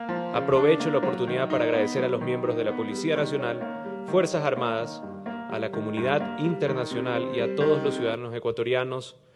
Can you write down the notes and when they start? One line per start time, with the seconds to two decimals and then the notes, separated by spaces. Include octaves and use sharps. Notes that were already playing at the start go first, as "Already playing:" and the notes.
Already playing: A#3
0.09 F3
0.33 C#3
0.56 D4
0.80 A#3
1.03 F#3
1.27 D#3
1.50 D#4
1.73 B3
1.97 F#3
2.21 D#3
2.44 D#4
2.68 B3
2.91 G3
3.15 D#3
3.39 C#4
3.61 A#3
3.85 G3
4.08 D#3
4.33 C#4
4.56 A#3
4.80 D#3
5.03 G2
5.26 A#3
5.50 G3
5.73 D#3
5.97 G2
6.20 A#3
6.44 G3
6.67 D#3
6.91 C3
7.14 C4
7.38 G3
7.61 D#3
7.85 C3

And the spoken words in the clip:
Aprovecho la oportunidad para agradecer a los miembros de la Policía Nacional, Fuerzas Armadas, a la comunidad internacional y a todos los ciudadanos ecuatorianos